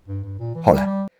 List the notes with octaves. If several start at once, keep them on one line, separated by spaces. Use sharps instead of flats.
G2
G2
A#2
E3
G3
G3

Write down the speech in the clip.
后来，